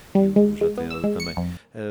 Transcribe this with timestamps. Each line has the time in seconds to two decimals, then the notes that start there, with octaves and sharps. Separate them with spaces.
0.15 G3
0.36 G#3
0.61 G#3
0.78 B3
0.90 E6
1.04 G#3
1.20 C#7
1.37 F2